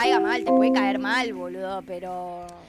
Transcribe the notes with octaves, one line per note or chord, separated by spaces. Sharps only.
E4 G4 F#5
C4 C5 F5